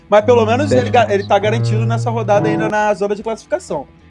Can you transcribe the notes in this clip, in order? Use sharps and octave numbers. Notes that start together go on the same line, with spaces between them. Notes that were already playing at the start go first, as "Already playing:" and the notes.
G#2
A#2
D3 E3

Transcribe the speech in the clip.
Mas pelo menos ele, ele tá garantido nessa rodada ainda na zona de classificação.